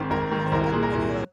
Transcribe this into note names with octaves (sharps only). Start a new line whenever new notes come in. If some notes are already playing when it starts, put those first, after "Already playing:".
Already playing: G#1 G#2 D#3 C4
G#1 A#4
G#2 D#3
C5
C2 A#4
A#4
A#2 G#4
A#4
C2